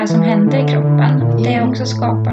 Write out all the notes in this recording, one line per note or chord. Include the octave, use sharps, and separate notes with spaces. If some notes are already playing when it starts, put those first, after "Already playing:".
Already playing: E4
E3
D3
D3
A#2 E4
A2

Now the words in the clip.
är som händer i kroppen. Det Mm. också skapar